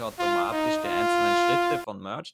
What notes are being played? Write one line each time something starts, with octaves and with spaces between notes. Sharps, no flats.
F4
D#4
F4